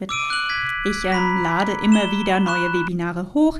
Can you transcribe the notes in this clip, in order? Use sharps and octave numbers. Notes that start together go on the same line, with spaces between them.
D6 E6 D7 D#7
F#6 F#7
G#6 B6
A#5 B5 B6
E7 G7
B5 C#6 F#6 E7